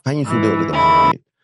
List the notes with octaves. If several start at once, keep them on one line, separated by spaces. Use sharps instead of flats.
G#2 E3
D#2 C#3 E3 E4